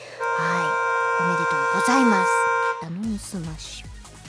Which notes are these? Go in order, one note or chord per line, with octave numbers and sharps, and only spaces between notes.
A#4 C5